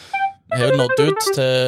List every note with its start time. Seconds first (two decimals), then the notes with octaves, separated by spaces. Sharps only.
0.13 G5
0.51 E5
0.60 D5
0.70 C5
0.79 B4
0.89 C5
0.98 A4
1.08 G4
1.16 A4
1.26 G4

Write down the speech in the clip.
Vi har vel nådd ut til